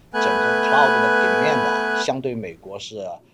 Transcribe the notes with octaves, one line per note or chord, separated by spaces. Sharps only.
A3 B3 B4 G#5 F#6